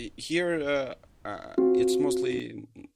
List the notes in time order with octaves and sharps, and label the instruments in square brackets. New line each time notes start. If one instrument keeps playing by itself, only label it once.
[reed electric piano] C4 F4 F#4